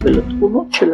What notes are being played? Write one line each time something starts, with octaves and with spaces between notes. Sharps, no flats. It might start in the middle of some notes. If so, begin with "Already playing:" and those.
A3
F3
B3